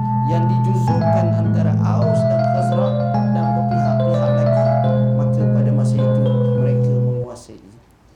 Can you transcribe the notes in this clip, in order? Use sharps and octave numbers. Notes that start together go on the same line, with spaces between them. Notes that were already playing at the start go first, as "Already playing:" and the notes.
Already playing: B2 G#3 A5
B2 G#3
A2 E3 G#3 G#5
E5
A2 E3 G#3
B2 G#3 E5
E5
F5
B2 F5
G#3
C5
D5
F5
B2 G#3 G#5
F5
B2 G#3 F5
E5
C5
D5
B2 G#3 D5
E5
G#5
F5
B2 G#3 C5
B2 G#3
B2 G#3 C5
B4
B2 G#3